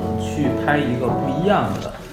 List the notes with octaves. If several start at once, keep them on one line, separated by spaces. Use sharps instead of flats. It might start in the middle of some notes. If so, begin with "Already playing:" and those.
Already playing: F#1 F#2 E3 A3 F#4
F#2 E3 A3 E4
G1 F#2 E3 G3 F#4
E4